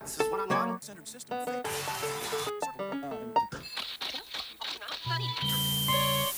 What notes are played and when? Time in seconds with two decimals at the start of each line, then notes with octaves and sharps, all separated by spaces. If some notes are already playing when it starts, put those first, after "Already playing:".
0.20 A4
0.50 F#3 A#3 C#5 D5
1.31 B3
1.47 B3
1.64 A4
1.88 A5
2.02 A4
2.32 A4
2.46 G#4
2.62 A5
2.79 G3
2.92 C#4
3.11 A3
3.36 A#5
5.06 B2 B5
5.42 C#3 G3 G7
5.88 C#5 D5 C6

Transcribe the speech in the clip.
This is one on one. Centered system. Fake. Circle Ah,